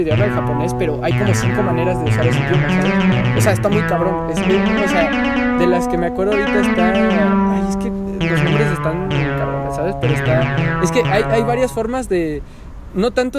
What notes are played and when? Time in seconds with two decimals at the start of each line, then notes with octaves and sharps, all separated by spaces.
0.11 A2
0.17 B2
1.11 B2
1.26 A2
1.43 B2
2.06 A2
2.22 B2
2.33 D3
2.37 C#3
2.53 D3
2.69 F#3
2.85 G3
3.00 F#3
3.12 B2
3.24 B2
3.36 A2
3.72 E3
4.37 G3
4.43 F#3
4.50 A3
4.54 G3
4.66 A3
4.77 C#4
4.90 D4
5.01 C#4
5.13 B3
5.24 C#4
5.36 B3
6.32 C#4
6.47 B3
6.63 A3
6.78 A3
6.94 A3
7.10 G3
8.21 E3
8.37 D3
8.47 E3
8.52 D3
9.11 D3
9.15 C#3
10.03 B2
10.09 C#3
10.25 B2
10.41 C#3
10.57 E3
11.05 C#3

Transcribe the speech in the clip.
idioma el japonés, pero hay como cinco maneras de usar ese idioma, ¿sabes? Verga. O sea, está muy cabrón. Es, eh, o sea, de las que me acuerdo ahorita está. Ay, es que los nombres están cabrones, ¿sabes? Pero está. Es que hay, hay varias formas de. No tanto.